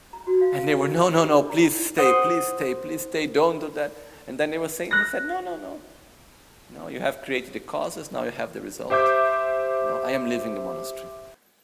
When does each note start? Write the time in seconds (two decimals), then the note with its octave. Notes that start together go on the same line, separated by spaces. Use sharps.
0.13 A#5
0.27 F#4
0.41 F5
0.54 F5
0.68 D#4
0.82 D#4
1.00 E5
1.18 G4
1.36 D4
1.49 A#5
1.98 C5 F#5 D#6 F#6
4.91 F#6 A#6
8.90 G4 C5 E5 D6 G6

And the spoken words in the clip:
And they were, No, no, no, please stay, please stay, please stay, don't do that. And then they were saying, He said, No, no, no. No, you have created the causes, now you have the result. No, I am leaving the monastery.